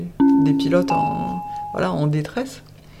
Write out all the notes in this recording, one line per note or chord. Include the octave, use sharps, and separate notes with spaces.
C#4
G#5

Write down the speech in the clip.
des pilotes en, voilà, en détresse.